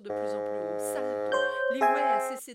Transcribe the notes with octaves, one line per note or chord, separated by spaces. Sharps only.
G#2
C5 C#5 G6
C4 G#4 E5 G#5